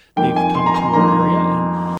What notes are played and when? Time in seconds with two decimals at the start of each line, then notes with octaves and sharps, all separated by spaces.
0.16 F2 D#3 A#3 G5
0.36 G#5
0.55 C6
0.66 A#5
0.74 C6
0.93 F2 D#3 A#3 A#5